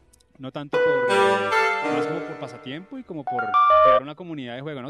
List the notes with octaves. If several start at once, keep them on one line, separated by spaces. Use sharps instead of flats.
B4
G3
A4 F5
D3 D#3
F#5
F6
D6
D#5
C5